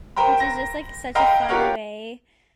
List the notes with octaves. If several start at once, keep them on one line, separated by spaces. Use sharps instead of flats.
A#4 C5 G5 A#5 B5
A#6
D#5 F5 G5 A#5 B5
F4 G4 A#4 C#5 F5 F#5